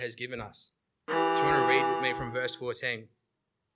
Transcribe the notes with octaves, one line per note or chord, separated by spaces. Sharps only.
E3 G4